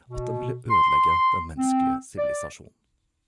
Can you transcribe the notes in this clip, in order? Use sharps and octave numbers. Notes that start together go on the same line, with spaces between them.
B2
C6
C4
D5